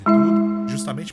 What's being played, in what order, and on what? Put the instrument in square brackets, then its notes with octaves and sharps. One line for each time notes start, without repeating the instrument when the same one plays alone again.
[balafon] G#3 E4 E5